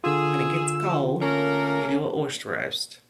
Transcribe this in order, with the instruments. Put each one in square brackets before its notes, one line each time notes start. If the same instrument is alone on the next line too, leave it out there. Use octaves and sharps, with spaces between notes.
[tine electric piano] D3 F4 [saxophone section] G#4 [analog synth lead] E6
[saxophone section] A3 A#3 A#4 [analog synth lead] C#4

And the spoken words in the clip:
when it gets cold, you do an oyster roast.